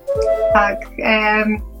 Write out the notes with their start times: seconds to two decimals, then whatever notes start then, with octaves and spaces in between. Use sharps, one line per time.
0.08 C#5
0.16 A4
0.25 E5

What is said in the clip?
Tak. Um,